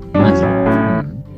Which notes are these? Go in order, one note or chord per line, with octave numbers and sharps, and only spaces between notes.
D4
F#3 C#4
A1
A2